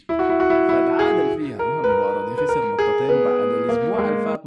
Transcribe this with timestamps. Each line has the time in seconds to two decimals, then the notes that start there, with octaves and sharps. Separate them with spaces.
0.09 E4
0.19 F#4
0.29 E4
0.40 F#4
0.50 E4
0.69 E4
0.99 G#4
1.59 A#4
1.84 B4
1.89 A#4
2.37 B4
2.49 A#4
2.79 G#4
3.09 B3
3.69 A#3
3.94 A#3
3.98 G#3